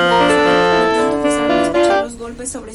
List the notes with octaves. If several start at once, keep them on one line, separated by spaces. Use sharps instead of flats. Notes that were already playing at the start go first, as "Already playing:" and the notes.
Already playing: F3
A#4
D4
A4
F3
E4
D3
D4
E3 F4
D4 F4
G4